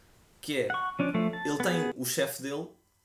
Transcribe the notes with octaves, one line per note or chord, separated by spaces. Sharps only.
F#5 C#6
F3 C#4 D4
F3 A3
A5
B3 G#4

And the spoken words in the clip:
que é, ele tem o chefe dele